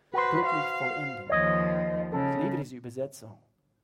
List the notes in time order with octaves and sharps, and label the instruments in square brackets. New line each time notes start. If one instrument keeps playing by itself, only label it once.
[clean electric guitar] F#4 C5 [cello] B4
[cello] F5
[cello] D#2 F3 [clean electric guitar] C#5 D#5
[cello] C#3 [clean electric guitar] A4